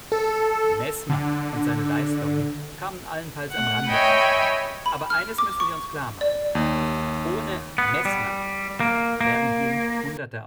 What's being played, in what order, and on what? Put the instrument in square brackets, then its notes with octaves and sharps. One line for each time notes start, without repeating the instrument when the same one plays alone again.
[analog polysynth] A4
D3
[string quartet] A3 F#5
C#5 D#5 E5 G5 G#5 B5
[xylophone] B5
F6
D6
C#6
D5
[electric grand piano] D#2
[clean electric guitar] B3
G3
A#3
A#3